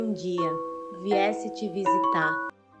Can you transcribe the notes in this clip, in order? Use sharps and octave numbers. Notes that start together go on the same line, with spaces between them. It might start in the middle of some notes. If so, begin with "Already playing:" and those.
Already playing: F#4 C#5
E4 B4 C#6
E4 B4 F#5
E4 C#5 B5
C#6
F#6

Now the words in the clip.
um dia viesse te visitar,